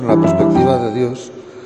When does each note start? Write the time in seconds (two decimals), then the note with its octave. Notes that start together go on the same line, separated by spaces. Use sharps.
0.09 E3 G3 D4
0.24 F#2 E5
0.40 E3 G3 D4
0.55 F#2 G5